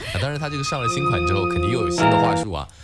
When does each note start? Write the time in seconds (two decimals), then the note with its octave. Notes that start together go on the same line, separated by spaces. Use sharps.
0.20 D#6
0.87 F3
1.98 E3 G#3 A#3 A#5